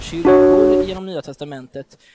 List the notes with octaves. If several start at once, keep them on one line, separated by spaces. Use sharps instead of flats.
D4 F#4 C#5